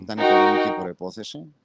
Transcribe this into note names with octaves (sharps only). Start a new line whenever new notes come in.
D#4 F#4 A#4 G5